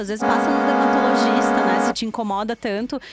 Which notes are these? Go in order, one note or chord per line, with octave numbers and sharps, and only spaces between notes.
G#3 A#3 B3 C#4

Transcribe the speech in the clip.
Às vezes passa num dermatologista, né? Se te incomoda tanto.